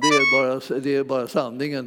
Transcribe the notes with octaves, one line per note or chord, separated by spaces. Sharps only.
B5
D5
C#6